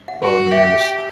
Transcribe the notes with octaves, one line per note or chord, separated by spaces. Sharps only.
F#5
F#4
G4 E5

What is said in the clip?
I mean, I'm just